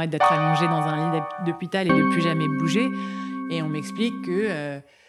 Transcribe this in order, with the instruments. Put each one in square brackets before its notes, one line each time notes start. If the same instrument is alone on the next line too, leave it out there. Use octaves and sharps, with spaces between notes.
[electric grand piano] D5 F#5 G5 A#5 C#6 D#6
[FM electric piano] G3 C4 C#6 G6 C#7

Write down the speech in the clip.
être d'être allongée dans un lit d'hôpital et de plus jamais bouger. Et on m'explique que euh,